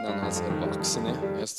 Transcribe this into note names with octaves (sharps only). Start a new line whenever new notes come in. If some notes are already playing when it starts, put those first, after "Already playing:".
Already playing: F5
G2
F2
F2
D#3
G3
F2
F2
D#3
G3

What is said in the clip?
dann als Erwachsene erst